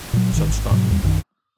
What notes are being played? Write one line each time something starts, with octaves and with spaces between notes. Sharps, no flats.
A#2 F#3
A1 D#3
G#1
G#2 B2 F3 F#3
E2 G3
A#1 F#2 D#3